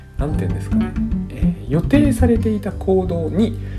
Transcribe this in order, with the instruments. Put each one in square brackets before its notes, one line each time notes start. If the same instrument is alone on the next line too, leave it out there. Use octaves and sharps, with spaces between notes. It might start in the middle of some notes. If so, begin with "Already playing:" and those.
[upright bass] D#3
F3
F3
A3
F#3
A3
F#3
F3
D#3
C3
A#2
A2
F2
F#2